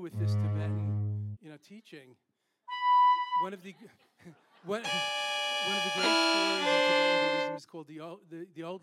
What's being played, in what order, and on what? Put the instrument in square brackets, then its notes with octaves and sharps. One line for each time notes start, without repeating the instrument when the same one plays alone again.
[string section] G#2
[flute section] B5
[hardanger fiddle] D5 G#5
[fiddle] E4 F6
D4 C5